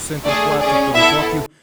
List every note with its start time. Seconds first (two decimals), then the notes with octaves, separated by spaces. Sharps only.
0.24 A3 D4 G#4 D5
0.59 C#4 G#4 D5
0.94 B3 E4 A4 E5